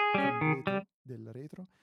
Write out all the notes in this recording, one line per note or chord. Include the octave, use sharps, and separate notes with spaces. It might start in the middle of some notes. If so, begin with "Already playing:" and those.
Already playing: G#4
G3 C#4
D#3
G3